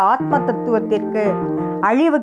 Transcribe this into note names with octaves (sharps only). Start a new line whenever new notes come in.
D#3
F3 A#4
D#4
A3
G4
F3 A#4
D#3
D#4
F3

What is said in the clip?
ஆத்ம தத்துவத்திற்கு அழிவு